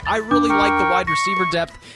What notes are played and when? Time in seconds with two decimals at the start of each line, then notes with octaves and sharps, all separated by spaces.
0.06 A6
0.31 D4 D6
0.49 A#4 G5 C#6
1.07 C#6 A#6